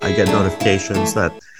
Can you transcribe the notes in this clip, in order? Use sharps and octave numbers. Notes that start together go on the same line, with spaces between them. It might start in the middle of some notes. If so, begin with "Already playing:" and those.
Already playing: E4 G#4
F#3 A3 D4
C#3 E4
E3 A3 E4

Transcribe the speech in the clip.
I get notifications that